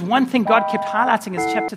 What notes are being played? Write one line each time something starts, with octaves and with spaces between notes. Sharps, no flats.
D#5 G5 B5
E4 A4 F#5 C7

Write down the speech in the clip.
one thing God kept highlighting is chapter